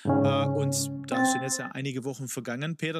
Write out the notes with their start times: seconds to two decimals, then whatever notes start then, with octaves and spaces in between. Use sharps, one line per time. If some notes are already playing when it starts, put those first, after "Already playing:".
0.05 G#2 C#3 C#4
1.12 C4 A6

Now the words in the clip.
Äh, und da sind jetzt ja einige Wochen vergangen, Peter.